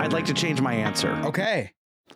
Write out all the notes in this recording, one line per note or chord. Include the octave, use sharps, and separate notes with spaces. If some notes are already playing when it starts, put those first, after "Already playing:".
Already playing: C#3 F3 G#3 C#4 F4
D#3 A#3 C#4 D#4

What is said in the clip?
I'd like to change my answer. Okay.